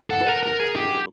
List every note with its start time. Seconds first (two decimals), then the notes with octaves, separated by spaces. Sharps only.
0.10 A4 F#5
0.27 A#4
0.43 A#4
0.60 G#4
0.76 G4